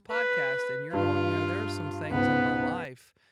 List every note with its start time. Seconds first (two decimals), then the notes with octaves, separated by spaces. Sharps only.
0.11 B4
0.93 G2 F4
2.11 C#2 G#2 B3